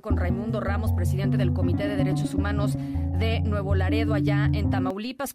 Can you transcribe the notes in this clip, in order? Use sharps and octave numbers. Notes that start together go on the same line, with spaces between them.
E2 B3
C3 A#3
C3
E2
F2
C#3
C#3 B3
F2
G2 C4
C#4
D3
C#4
D3 C4
D4
G2
C#4
E2 C#4
C#3
C4
C#3 C#4
E2
F2
D3
D3
F2
E2 D4
C#3
C#3
E2
G#2 C4